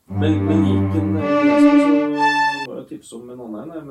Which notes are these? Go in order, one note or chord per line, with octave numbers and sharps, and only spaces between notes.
G2
D4
A5